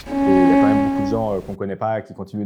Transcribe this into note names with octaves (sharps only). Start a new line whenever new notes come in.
C#4